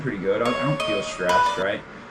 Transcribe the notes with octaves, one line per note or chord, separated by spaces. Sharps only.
C#5
D#5
B4
D5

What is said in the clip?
pretty good. I, I don't feel stressed, right?